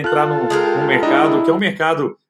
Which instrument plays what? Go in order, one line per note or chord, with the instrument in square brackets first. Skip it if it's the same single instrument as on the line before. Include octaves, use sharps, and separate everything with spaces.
[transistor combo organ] F4 A4 [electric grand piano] F6 F#6
[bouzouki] G#3 G4 A#4
[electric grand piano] D4 D#5 A#5 [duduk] E4